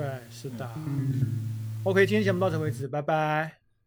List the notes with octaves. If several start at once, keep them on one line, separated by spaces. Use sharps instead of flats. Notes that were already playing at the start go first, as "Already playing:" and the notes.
Already playing: A#2
D#3
C#3
C3
A#2
A2
A#2
A2
A#2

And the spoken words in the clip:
对，是的。OK，今天节目到此为止，拜拜。